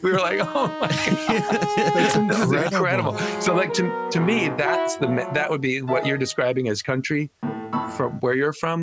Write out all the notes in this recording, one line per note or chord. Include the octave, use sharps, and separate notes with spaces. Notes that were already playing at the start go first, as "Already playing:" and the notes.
D#4
G#4
F3 F#3 G#3
F#3 B3 A#4
B1 G#2 B2
E4 F#4
F3 F#3 A3
G#4 A#4 E5 A5
D#5
A2 A3
F2 A2 A5 B5 C#6 E6